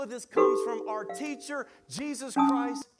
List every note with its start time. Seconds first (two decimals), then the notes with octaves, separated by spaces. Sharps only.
0.37 D#4 F#4 G4 A4 B4
1.09 F5
2.36 C#4 D4 G#5 A5 D#6